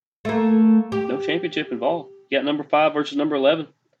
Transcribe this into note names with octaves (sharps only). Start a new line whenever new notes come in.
A3 A#3
G4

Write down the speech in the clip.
No championship involved. You got number five versus number eleven.